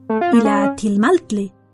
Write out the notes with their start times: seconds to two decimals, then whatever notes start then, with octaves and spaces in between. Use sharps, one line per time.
0.09 A3
0.21 F4
0.33 A#3
0.45 C#4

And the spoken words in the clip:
y la tilmaltli,